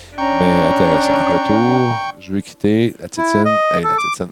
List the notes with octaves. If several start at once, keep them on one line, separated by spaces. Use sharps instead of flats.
C#4 D4 G5 A#5 C#6
E4
D#5
A4
D6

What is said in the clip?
Mais intéressant. Retour. Je veux quitter la tétine. Hey, la tétine.